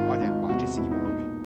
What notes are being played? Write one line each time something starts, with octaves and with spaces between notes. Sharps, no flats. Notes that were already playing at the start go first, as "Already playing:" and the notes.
Already playing: G#1 G#2 D#3 F4
G#1 G#2 D#3
E1 E2 C3 F#4
E1 E2 C3 E4
D#4
B1 A#2 D#4